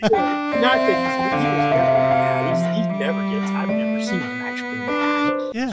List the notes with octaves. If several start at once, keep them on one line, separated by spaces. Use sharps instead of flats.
D4 G5
C4 D5
E5
F5
G5
G5
D3 F5
F5
F5
C3 E5
F5
E5
F5
E5
F5
F3 E5
G3
A3 D5
B3
D4 B4
C5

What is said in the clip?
you know, not that he's he was never mad. He's he never gets. I've never seen him actually mad. Yeah.